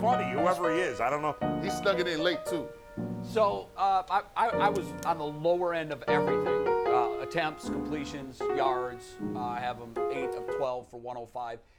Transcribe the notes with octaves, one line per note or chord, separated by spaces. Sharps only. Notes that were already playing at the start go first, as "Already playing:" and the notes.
Already playing: B1 A#2 F#3
D#5 F#5
D5 F5
B4 D#5
D2 D3 F3 A#3 D#5 F#5
D#5 F#5
B4 D#5
D5
D#5
A#4 D5
A#1 A#2 F#3 B3
F#1 F2 D3 G#3 B3 A#4 D5
F#1 F#2 D3 A#4 D5
G#4 B4
G#4 B4
F#4 A#4
F4 G#4
D2 D3 G#3 B3
G#4
F#4
F4
F#4
A#1 G#2 D#3 G#3
F4 G#4
B4
F#4 A#4
G#4 B4